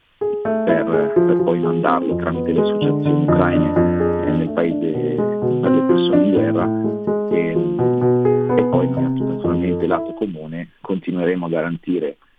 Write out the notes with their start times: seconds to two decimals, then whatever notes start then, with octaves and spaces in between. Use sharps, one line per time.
0.21 G#4
0.45 A3
0.69 E4
0.93 G#4
1.16 F3
1.39 F3
1.63 G#4
1.87 C4
2.11 F2
2.34 B3
2.58 G#3
2.81 D3
3.05 D3
3.28 F2
3.53 D4
3.76 F2
4.00 G#4
4.24 D4
4.47 A3
4.71 D4
4.94 B2
5.18 G#3
5.42 B2
5.66 C4
5.89 F3
6.13 D4
6.36 A2
6.60 A2
6.84 G#3
7.07 G#3
7.31 G#3
7.55 F3
7.79 B2
8.01 B2
8.25 G#4
8.49 B3
8.73 C3
8.97 C3
9.20 G#3
9.44 F2
9.67 A4
9.91 E4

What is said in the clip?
per, per poi mandarlo tramite le associazioni ucraine eh, nel paese per le persone in guerra. E, e poi noi naturalmente lato comune continueremo a garantire